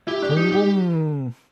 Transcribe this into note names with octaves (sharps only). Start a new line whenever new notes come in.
E4 G4
D4
G4
D#4
G4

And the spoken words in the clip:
공공